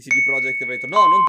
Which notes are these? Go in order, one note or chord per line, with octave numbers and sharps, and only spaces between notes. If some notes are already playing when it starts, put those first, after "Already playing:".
C#7
C6